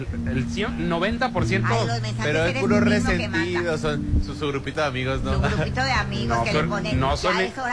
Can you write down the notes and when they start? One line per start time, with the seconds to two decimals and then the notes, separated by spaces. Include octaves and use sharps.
0.09 F2 E3 A#3
1.38 A#2 A3 E4
2.65 G2 F3 A#3
3.94 F2 D3 G3 D4
5.21 E2 C3 G3
6.50 E3 A#3 F4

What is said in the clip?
El, el cien- 90%. Ay, los mensajes Pero es puro que resentido, son su, su grupito de amigos, ¿no? Su grupito de amigos No que soy, le ponen. no soy,